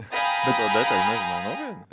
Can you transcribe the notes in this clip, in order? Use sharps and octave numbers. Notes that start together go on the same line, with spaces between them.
F5 G5 G#5 A#5 B5 D#6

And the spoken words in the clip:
bet to detaļu nezināju nopietni.